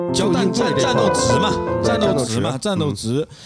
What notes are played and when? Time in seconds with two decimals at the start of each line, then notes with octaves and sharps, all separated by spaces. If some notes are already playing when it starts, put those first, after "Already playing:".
Already playing: F3 C5
0.08 C3
0.26 C4
0.43 A3
0.61 A3 B4
0.73 C5
0.79 F3 B4
0.96 D3 C5
1.07 B4
1.14 F2 C5
1.30 A3 B4
1.49 F3
1.67 E2 C5
1.85 A3 D5
2.02 B2 E5